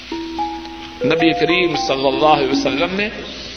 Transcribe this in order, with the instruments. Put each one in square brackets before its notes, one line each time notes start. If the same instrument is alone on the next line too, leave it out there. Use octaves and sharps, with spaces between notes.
[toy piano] E4
G#5
B4
F5
C6
G5
E4
C#4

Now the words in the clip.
نبی کریم صلی اللہ علیہ وسلم نے